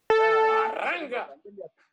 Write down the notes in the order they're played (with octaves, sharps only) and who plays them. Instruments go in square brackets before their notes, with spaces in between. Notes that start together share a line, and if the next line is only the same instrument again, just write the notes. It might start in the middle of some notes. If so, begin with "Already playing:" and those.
[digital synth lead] A4